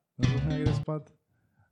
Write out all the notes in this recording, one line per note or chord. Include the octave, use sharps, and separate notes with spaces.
B2 B3
C#2
C4
A2 D3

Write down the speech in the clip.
da sploh ne greš spat.